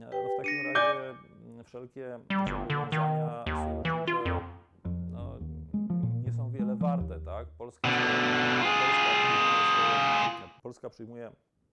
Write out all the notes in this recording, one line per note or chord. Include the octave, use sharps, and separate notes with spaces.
G4 B4 G5
D4 A#6 C#7 D#7
D5 G#5 D6 G6
G3
G1
D3
D#3
D#2
E3
F4
F2
F2
F#1
D#2
G#3
F3
A#2
A#2
G#3
F3
D#2
B2 D3
F4 G#4